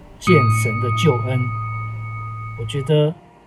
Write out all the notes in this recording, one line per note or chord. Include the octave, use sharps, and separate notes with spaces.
A2 D#6 C#7